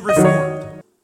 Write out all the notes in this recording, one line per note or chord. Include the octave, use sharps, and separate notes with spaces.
D#5
D#3 F#3
C#5